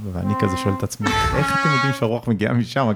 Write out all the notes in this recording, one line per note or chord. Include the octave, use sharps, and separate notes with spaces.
C4
A4
C#4